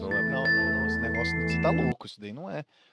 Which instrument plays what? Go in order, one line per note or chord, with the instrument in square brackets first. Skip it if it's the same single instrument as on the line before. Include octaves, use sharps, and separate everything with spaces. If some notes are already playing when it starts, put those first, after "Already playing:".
Already playing: [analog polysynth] E2 A3
[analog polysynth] E3 [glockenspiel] A6
[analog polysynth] E3
[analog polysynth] A3 [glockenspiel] A6
[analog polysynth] E2
E2
E2
[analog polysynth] E2 [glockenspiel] C7
[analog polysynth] E3
[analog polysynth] E2 [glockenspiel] E7
[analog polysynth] E3